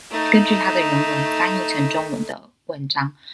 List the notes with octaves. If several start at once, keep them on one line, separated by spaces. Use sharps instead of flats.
A3 D#4